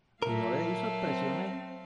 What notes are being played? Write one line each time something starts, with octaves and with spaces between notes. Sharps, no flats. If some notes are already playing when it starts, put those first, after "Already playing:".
A#2 F#3 A3 A#4 F5
C4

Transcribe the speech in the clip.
y no le hizo expresiones